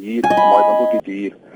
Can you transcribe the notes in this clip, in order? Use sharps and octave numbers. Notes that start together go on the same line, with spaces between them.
G#5
D#5
B5